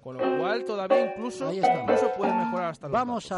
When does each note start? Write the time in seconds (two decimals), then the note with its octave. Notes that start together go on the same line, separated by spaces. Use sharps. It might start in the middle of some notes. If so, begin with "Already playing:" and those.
0.19 C4 F#4 C5
0.90 F#4 C#5 D5 G5
1.63 B3 E5 F#5
1.88 A4 B4 C5 F5 F#5
2.23 A#3 F5 G#5 A5